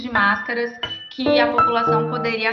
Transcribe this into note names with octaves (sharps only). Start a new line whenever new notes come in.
A6
F#7
D4
E6
D#3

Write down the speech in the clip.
de máscaras que a população poderia